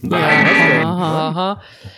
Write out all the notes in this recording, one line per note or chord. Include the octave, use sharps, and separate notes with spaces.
C2 A#2 F3 G#4
A3 B3 C#4 D4 G4 A4
G3 A#3 C#4 D4 G4 G#4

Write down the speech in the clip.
ja, was denn? ha, ha, ha.